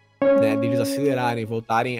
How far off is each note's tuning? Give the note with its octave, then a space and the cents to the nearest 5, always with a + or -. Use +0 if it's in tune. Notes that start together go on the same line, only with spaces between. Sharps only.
C#4 +0 C#5 -10